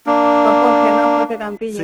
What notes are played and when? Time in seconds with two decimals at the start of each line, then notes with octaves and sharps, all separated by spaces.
0.06 A#3 D4